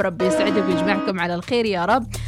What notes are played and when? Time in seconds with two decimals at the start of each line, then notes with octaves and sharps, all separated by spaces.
0.20 B4 D#5
0.30 D#4
0.37 C#4 E4
0.48 D#4
0.54 C#4
0.72 D#4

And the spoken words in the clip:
ربي يسعدك ويجمعكم على الخير يا رب.